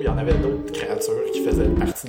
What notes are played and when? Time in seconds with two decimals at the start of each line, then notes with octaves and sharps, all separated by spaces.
0.07 C#3 D4
0.22 D4
0.31 D#3
0.39 D#4
0.55 G#4
0.72 A#4
0.88 A4
1.04 A4
1.16 G4
1.29 F#4
1.34 C#4
1.40 D4
1.47 F4
1.52 D#3 E4
1.65 F3
1.68 F4
1.76 F#3